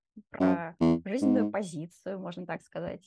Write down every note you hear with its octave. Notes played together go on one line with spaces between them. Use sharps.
F#2
E2
G#2